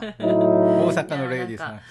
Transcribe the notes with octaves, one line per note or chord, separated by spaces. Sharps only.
A2 F#3 D#4 E4